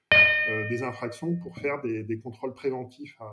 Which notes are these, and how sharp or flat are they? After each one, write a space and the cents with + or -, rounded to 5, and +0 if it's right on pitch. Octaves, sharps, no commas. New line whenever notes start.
D#5 -35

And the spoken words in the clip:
des infractions pour faire des, des contrôles préventifs